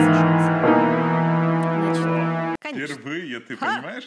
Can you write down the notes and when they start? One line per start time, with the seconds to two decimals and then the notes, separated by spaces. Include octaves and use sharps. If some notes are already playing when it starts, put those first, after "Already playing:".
Already playing: G#2 D#3 E3 A#3 D#4
0.63 B2 A#3 D#4